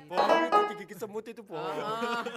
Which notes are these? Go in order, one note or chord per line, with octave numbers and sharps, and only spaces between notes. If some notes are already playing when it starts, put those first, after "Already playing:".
C#4
E4
G#4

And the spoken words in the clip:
bohong itu digigit semut itu bohong Ah,